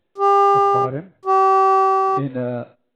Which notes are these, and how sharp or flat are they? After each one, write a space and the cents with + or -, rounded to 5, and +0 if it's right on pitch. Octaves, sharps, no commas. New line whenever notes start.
G4 +30
G4 -35